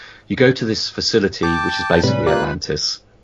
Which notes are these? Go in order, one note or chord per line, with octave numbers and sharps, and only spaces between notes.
G5 A5 D6
A2 C3 E3 F#3 G3 B4
G#3 A#3 F4 G4 D5 F#6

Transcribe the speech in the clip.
You go to this facility, which is basically Atlantis,